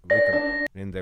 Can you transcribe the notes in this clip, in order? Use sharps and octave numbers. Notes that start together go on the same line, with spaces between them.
D5 A#6
D4